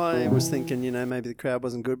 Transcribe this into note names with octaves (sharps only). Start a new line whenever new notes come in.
B2
B3
G#2
C3
E3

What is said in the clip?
I was thinking, you know, maybe the crowd wasn't good.